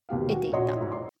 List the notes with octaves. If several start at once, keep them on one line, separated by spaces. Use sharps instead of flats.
D#2 B2 G4 F5
F#4 G5
A#1 F#4 C#5 D#5 C6
G#2 E4
D5 C6